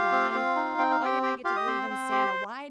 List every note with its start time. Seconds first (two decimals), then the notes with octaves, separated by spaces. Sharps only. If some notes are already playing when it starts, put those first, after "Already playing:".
Already playing: F4 G4 F5
0.12 C4
0.34 C4
0.56 D#4
0.78 C4 G5
0.91 F5
1.00 C4 G4 G5
1.23 G4 G5
1.44 F4 G4 F5
1.56 D#5 D#6
1.67 C4 C5 C6
1.90 C4
2.12 G4